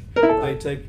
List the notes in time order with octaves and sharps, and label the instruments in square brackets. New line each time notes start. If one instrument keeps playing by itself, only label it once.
[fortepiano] A#4
E4
A4